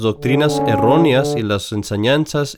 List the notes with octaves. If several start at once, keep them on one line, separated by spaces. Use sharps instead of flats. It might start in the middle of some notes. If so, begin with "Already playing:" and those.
D3
C#4
D3
D3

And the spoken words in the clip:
doctrinas erróneas y las enseñanzas